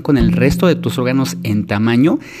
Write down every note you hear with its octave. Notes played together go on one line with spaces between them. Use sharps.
B2 F3